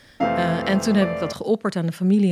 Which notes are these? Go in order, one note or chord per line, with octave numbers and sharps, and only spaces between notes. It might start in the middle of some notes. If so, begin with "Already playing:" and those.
F2 C3 E3 A3 C4 F5
D5